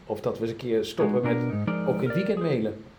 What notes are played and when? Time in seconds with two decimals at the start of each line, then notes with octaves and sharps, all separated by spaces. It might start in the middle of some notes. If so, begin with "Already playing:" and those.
1.00 G#3 A3 D#4 F#4 G#4
1.23 B2 D4 A#4
1.50 G#2 D#4
1.67 F3 G#3 D#4 A#4 D5
2.06 A#4 D5
2.37 G#4 C5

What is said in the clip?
Of dat we eens een keer stoppen met ook in het weekend mailen.